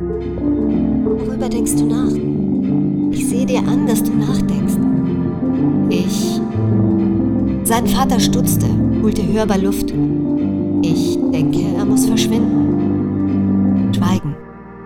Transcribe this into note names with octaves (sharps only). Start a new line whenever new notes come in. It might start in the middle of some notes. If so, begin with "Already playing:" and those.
Already playing: F3
A4
F3
D4
A3
F2
C3
A4
A3
F4
D4
D3
A3
D2
D3
G3
C4
D3
F3
D4
C3
G3
D4
D3
A3
D4
D3
G3
A3
F2
C3
F1
F2
F3
C4
D3
G3
A4
A3
F4
F4
A2
G3
A2
G3
C4
C4
C3
F3
G3
F2
D3
A1
A2
A3
C4
F3
A3
G4
F3
D4
D4
D3
F3
D4
G2
F3
D4
F2
F3
C4
D3
F3
C4
C3
A3
F3
G2
D3
F4
G2
G3
D4
G2
G3
C4
A2
G3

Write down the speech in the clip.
Worüber denkst du nach? Ich sehe dir an, dass du nachdenkst. Ich sein Vater stutzte, holte hörbar Luft. Ich denke, er muss verschwinden. Schweigen.